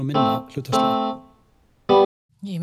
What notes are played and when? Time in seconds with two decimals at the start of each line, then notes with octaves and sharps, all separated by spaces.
0.15 A3 C4
0.73 A3 C4
1.89 G3 B3